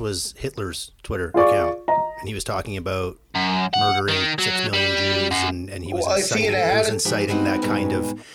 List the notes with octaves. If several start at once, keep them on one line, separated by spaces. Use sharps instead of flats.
F4 G#4 D5 C#6
D#5 A#5
F#2
F#5
D#3
F#3
G3
F#2
G4 A4
G#2 F3 G4 E5 F#5
G#3 B3 C4 D#4 F#4
G#2 B2 G3 G#3